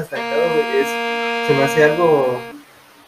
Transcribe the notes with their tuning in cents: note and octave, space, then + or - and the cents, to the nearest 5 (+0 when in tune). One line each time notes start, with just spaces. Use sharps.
A#3 +0 D#6 +0